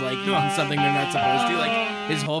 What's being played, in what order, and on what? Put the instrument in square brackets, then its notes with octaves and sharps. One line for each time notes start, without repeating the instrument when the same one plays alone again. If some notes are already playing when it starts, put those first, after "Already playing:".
Already playing: [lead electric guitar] G3
[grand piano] G5
[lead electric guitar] G3 [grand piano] G5
[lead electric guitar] F3
[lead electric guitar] G#3 [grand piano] F5
[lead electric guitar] G3 [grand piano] G5
[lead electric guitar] G#3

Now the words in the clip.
like eating something they're not supposed to. Oh. Like his whole